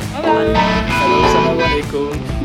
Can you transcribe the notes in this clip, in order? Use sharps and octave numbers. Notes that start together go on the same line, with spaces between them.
A3 E4 G4 A4 A#5
F#3 A3 B3 A#5
G#1 E2 B4
F#4 C#5
A3 G#4 A4
B3 G6 C#7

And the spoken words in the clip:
Hallo. Hallo, salam alaikum.